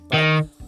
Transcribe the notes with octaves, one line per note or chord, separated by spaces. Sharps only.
D#3